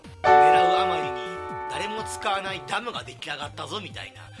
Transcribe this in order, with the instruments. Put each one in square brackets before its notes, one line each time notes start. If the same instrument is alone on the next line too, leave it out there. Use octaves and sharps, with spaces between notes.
[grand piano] F#4 A4 D5 F#5